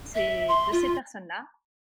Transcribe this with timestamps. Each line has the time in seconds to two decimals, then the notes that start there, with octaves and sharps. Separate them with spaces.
0.15 E5
0.48 C6
0.72 F4